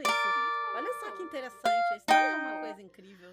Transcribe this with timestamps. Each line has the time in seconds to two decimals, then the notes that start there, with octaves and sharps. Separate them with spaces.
0.05 A#4 D5
1.65 F5
2.08 D#4 G5